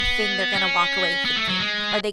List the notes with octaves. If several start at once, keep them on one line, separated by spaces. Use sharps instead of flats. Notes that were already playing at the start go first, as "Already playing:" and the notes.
Already playing: B3
C#4
B3
A3
F#3
G#3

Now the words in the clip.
thing they're going to walk away thinking? Are they